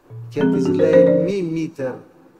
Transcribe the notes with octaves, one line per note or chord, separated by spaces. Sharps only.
A#2
F3 G#3 C4 G#4
G4
G#2 F#4
A#4 C5
F3 A#3 C#4 A#4 C5
C5 D5